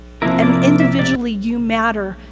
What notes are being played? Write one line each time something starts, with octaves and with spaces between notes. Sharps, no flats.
C3 F3 A#3 E4 A#4
D5
D5
E5
C3 D5